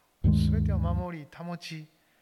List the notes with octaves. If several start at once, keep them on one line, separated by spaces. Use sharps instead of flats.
D2 G2 D#3 G#3